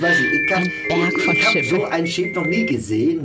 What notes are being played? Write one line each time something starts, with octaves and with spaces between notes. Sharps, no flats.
D#4 G4 A#4 A6
G#6
D7
D7
C#7
D#4 G#4 C5 C7
C7
D7
D7
C#7
G4 C5
C#7
C7
F#4 A4 C5 C7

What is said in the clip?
weiß nicht, ich, kann, ich, von ich habe so ein Schiff noch nie gesehen,